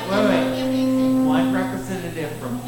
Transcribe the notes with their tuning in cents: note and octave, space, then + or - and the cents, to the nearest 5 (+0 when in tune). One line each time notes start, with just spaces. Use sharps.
C4 -10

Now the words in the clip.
wait, wait. One representative from